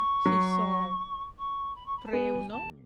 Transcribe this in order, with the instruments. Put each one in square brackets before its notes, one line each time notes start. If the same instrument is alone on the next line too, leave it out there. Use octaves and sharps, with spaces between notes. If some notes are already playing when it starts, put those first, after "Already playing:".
Already playing: [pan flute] C#6
[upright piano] F#3
[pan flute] C#6
B5
C#6
B5
A5
[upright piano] B3 [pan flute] G#5
[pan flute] A5